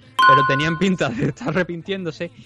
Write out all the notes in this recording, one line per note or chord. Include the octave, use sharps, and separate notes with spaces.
C6 F#6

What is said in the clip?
pero tenían pinta de estar arrepintiéndose.